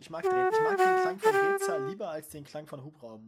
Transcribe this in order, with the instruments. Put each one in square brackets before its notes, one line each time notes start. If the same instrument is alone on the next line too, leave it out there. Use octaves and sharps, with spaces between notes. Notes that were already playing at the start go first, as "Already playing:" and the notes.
[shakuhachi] G4
F#4
A4
G4
F#4
A4
G4
G4